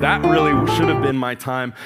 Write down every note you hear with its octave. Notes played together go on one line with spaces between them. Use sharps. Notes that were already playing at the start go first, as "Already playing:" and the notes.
Already playing: D2 D3 A3 D4
F4
G4
A1 A2 F3
A4
G4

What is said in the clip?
That really should have been my time.